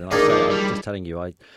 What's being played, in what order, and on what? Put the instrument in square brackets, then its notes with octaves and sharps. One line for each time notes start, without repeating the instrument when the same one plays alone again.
[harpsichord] D#3 A#3 D4 G#4 D5 [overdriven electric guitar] D#4
[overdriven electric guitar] F3
G3